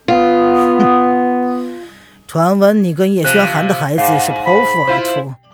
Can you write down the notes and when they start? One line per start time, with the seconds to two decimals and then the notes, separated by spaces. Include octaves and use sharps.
0.08 B3 F4
3.24 C3 F3 F#6
3.98 G#2 F5
4.46 B5
4.87 E4 F4 C5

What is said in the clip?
哼，传闻你跟叶轩寒的孩子是剖腹而出，